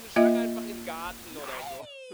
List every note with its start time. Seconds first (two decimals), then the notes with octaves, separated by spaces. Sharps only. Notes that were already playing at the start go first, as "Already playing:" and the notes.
0.16 A#3 F4 D#5 E5